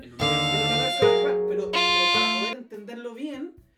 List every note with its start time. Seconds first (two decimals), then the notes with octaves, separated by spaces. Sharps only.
0.20 D#2 D3 F5
1.02 F#3 G#4 A#4
1.74 F4
2.14 A3